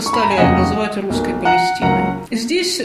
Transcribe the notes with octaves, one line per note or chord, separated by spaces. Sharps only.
C#6
B5
A#5
G#5
F1 D#2 C#3 F#3 D#5 F#5
B1 B2 A#3
F#5 A#5
C#2 C#3 F#3 A#3 F#5 A#5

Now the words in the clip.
стали называть русской Палестиной. Здесь